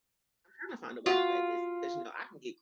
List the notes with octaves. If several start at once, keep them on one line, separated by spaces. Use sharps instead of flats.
F4 F#4